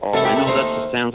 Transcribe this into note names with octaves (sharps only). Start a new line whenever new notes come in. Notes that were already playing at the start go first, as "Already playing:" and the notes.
C3 D#3 A3 E4 A4
G4
A4
D#2 D#3 A3 D#4 C5